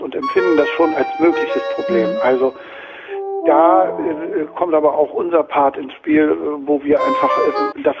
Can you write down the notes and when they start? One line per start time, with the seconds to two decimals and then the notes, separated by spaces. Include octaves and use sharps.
0.22 C#6
0.36 A#4
0.80 G5
1.30 A#4
1.48 C#5
1.76 C#5
3.09 G4
3.42 E4
3.82 F2
6.98 C5
7.29 D5
7.54 G#4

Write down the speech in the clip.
und empfinden das schon als mögliches Problem. Mhm. Also da äh, kommt aber auch unser Part ins Spiel, äh, wo wir einfach äh, das